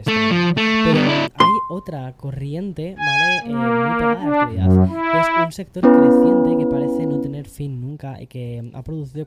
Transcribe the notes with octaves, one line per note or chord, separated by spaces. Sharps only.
A3
F3
A3
G3 B3
D4 E4
C6
G#5
A#3
D4
F#2
E4
B3 C#4 E4 B4